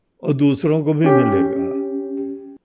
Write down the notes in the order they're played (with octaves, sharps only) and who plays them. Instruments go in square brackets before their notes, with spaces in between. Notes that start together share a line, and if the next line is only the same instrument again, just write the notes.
[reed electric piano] C#4 G4